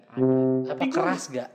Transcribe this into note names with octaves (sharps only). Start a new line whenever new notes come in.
C3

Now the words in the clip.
ada Apa tapi gua- keras gak?